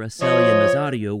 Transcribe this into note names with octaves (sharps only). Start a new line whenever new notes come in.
F3 C#5 D#5